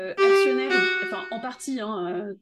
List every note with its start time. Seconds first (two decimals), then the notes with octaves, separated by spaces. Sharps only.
0.18 G4
0.70 F#4